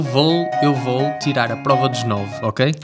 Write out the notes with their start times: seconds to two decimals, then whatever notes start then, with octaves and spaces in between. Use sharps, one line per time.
0.05 G#3 C#5 F5
0.29 G#3 D#5 F#5
0.52 C#3 D#5 F#5
0.75 C#3 F5 G#5
0.98 G#3 D#5 F#5
1.22 G#3 F5 G#5
1.46 C#3 F5 G#5
1.69 C#3 D#5 F#5
1.92 F3 D#5 F#5
2.16 C#3 F5 G#5
2.32 D#5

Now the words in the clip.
vou, eu vou tirar a prova dos nove, ok?